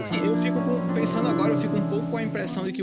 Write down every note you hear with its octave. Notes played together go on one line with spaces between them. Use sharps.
F3 D4 E4
A#3
A2 C#4
C4
F#3 C#4
C4 D4
C2 C4 D4
D4 E4
E3
D4 E4
C#3
G#3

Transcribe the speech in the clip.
assim, eu fico com, pensando agora, eu fico um pouco com a impressão de que